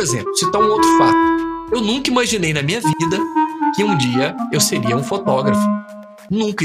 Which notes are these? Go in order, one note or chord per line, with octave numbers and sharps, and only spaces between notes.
F4
G4
F#4
F#4
E4
D#4
E4
E4
D#4
D4
C#4
C4
A#3
G#3
G#3
A3
A#3
G#3
G#3